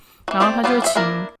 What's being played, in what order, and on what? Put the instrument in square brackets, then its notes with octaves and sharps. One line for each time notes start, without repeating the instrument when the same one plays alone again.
[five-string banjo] E3 F#3
A3 C4 G4 C5 D5
F3 G3 B3 F4 G4
F3 G#4 E5
A#3 D4 E4 A#4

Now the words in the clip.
然后他就会请